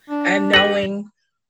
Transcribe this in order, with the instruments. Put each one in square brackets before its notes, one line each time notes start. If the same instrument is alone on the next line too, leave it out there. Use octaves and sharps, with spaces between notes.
[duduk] D4
[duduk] G4 [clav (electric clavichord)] A4 B4 [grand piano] A#6 [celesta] F#7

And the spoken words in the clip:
and knowing,